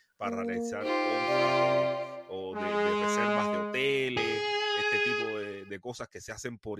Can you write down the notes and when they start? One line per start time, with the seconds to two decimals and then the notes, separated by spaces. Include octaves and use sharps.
0.24 A#3
0.82 D#4 F4 G4 C5
1.28 C3 D5
2.55 G#3
4.17 G#4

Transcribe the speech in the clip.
para realizar compras de, o de, de reservas de hoteles, este tipo de, de, cosas que se hacen por